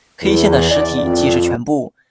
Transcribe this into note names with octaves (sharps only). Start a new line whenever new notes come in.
E2
D5
F2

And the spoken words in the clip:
，K 线的实体即是全部，